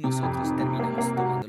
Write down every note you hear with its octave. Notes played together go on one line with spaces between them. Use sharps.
C3
F2
D#3
C3
A#3
A#3
F#4